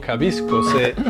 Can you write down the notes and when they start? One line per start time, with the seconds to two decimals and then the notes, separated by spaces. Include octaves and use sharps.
0.13 A#3
0.31 G#4
0.51 A#3 C#6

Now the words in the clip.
capisco se